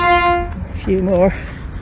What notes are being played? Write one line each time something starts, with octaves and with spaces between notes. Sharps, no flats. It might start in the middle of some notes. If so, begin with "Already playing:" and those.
Already playing: F4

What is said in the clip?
Few more